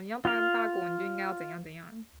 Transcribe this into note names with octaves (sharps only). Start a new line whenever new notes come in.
F4 F5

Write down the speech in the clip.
你要当大国，你就应该要怎样怎样。